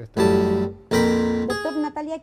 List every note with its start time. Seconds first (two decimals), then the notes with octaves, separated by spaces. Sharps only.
0.17 A1 F#2 G3 A5
0.91 A#1 F2 A#4 G5 B5
1.50 G#4